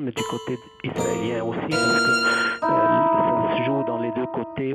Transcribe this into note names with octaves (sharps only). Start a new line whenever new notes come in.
A4 B5 C6
F2 A#4 D6
A#2 E3 F6
D#4 E4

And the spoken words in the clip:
mais du côté israélien aussi, parce que euh, ça se joue dans les deux côtés